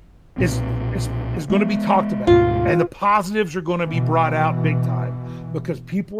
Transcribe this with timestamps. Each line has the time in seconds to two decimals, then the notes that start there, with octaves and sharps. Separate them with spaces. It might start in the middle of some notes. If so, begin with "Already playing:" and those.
0.38 B1 A#2 C4
1.50 G#3 B3
2.27 D2 G#2 B2 F4
3.84 B2 E3